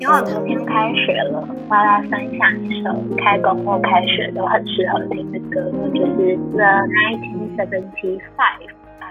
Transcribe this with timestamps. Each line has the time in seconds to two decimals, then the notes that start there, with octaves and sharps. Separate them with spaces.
0.08 G3 C#5 F5
0.21 C5 D#5
0.28 D#3
0.35 A#4 C#5
0.48 A#3 C4 D#4
0.68 D#3 C4 D#4
0.89 G3 C4 D#4
1.09 D#3
1.29 A#3 C#4
1.49 D#3 C4
1.69 G#3 C#4
1.83 C4 D#4
1.90 G#3
1.96 C#4
2.10 A#2 C4
2.30 A#2
2.49 G#3
2.70 G#3
2.90 A#2
3.10 A#2 G4 A#4
3.31 F3 C5 D#5
3.51 A#2
3.71 G#3 C#5 F5
3.91 A#2
4.12 F3
4.32 A#2
4.52 G#3
4.72 A#2
4.92 G3 D#4 G4
5.12 D#3
5.33 A#3
5.52 D#3
5.72 G3 C4
5.83 C#4
5.92 D#3 C4 D#4
6.03 C#4 F4
6.13 A#3
6.33 D#3
6.53 F3 D#4 G4
6.74 A#2
6.93 A#3
7.13 A#2
7.34 F3
7.55 A#2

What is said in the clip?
因为我昨天开学了，我要来分享一首开工或开学都很适合听的歌，就是 The 1975。